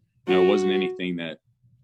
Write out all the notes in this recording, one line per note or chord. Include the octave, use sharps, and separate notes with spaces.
F#4